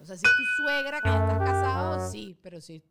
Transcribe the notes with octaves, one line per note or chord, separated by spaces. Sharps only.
F#6 D#7
F#2 A3
G4
F#3